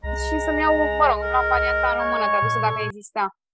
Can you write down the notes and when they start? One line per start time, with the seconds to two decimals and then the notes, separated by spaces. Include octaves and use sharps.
0.04 C2 G#3 A#5
1.22 A#4
2.00 C#5
2.42 A#2
2.67 A4